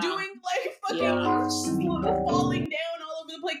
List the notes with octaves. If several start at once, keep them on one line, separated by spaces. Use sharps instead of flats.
G2 B3 C5 D5 D6
D#4 G#4 F#5 B5 C6
D#3 F#3 G3 C4 E4
D2
G4 C#5 D5 F#5 G5
A#2 C#3 A#3 C4 D4 A4